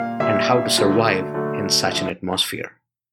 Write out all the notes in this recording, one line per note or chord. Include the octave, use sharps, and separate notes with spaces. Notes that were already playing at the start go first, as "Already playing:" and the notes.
Already playing: A#2 G3 A#3 F5
A#2 G3 A#3 E5
D3 F#3 A3
D3 F#3 A3
D3 F3 E5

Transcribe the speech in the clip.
and how to survive in such an atmosphere